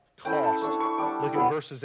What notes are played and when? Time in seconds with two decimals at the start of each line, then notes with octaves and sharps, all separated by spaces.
0.25 A3 C#4 E4 G5
0.43 A5
0.61 A3 D4 C#6
0.80 C#6
0.98 G3 D4 D6
1.34 F#3 B3 E4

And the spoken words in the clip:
cost. Look at verses